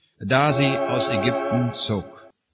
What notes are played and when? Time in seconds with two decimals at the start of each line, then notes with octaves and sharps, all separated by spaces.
0.49 C#4 F4 G#4 C#5 E5 G5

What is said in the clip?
da sie aus Ägypten zog.